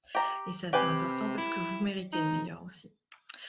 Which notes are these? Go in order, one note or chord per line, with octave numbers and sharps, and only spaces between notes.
G4 A#5
C3 G4 B4 G#5
E4
D#4